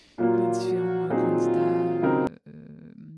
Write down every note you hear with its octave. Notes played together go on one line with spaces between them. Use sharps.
A#2 F#3 A#3 F4
F#4
A#2 F#3 C4 D#4 F4 G#4
C#3 F#3 C4 D#4 A#4